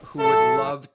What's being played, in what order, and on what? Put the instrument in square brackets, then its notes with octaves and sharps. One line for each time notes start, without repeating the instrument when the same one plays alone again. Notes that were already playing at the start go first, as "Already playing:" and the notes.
[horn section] A2 F#3 A3 A4